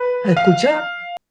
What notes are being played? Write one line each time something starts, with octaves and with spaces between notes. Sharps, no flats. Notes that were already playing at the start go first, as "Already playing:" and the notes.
Already playing: B4
F5